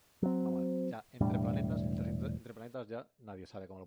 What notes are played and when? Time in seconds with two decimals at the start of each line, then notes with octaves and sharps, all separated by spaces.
0.22 F#3 C4
1.21 E1 A2 G3 D4